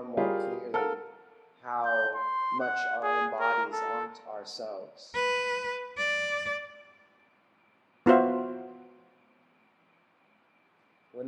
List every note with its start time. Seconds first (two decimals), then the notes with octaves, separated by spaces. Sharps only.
0.17 G3 F4 G4 G#4 A#4 D#5
0.74 A4 A#4 F5 F#5 F6
1.85 G6
2.15 C6
2.61 F#5
3.03 G#4
3.40 A#4
3.73 A4
5.15 B4
5.98 D5
8.06 B3 F4 F#4 C5 E5